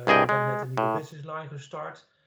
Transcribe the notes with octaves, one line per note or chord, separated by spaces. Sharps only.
C2 G2 G#4 D#5 G5
G#3
A2